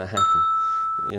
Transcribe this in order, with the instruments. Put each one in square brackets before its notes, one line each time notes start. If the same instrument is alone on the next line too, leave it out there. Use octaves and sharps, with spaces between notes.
[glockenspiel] E6